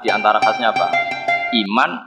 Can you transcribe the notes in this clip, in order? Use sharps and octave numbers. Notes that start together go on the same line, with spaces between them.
G5
G5
G5
F5
G5
F5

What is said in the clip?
di antara khasnya apa? Iman